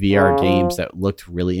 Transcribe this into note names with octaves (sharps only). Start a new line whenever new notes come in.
C#3
F3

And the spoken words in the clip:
VR games that looked really